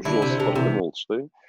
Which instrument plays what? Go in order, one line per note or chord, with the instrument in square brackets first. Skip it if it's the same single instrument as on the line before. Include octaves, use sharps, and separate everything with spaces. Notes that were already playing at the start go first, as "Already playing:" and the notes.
[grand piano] D3 D4 [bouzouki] E4
[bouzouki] C3
[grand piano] C5
[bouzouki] C3 [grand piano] A4
[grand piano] G4
[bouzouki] C3 [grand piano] E3 E4